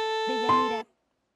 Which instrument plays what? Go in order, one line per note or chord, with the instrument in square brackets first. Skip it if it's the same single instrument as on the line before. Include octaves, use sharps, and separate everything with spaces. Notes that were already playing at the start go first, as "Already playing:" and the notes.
Already playing: [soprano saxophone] A4
[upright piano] C6